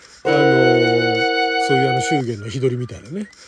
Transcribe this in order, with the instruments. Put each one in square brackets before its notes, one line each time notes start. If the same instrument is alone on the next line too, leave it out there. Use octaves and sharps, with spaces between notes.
[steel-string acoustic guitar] E4 A#4 C5 [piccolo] F#5